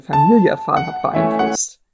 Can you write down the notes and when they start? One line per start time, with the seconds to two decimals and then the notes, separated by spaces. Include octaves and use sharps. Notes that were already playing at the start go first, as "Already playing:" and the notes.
0.13 A5
0.77 F#5
1.14 E3 A3 C#4 E5
1.39 F#5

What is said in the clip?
Familie erfahren hat, beeinflusst.